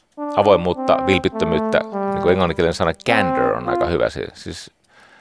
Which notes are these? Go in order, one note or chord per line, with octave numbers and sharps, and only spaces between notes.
D4
C4
A3
G3
C4
F4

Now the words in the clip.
avoimuutta, vilpittömyyttä, niin kuin englanninkielinen sana candor on aika hyvä, siis